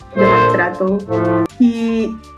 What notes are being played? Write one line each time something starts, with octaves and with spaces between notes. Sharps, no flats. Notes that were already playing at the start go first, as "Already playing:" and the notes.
A#2 A3 D4 A4 C5
A2 F3 A3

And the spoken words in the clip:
de maltrato. Y,